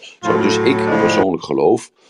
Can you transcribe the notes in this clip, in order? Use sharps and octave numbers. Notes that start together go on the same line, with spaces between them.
A2 F3 F#3 A3 F4
A2 D3 F3 G#3 D4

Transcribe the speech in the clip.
Zo, dus ik persoonlijk geloof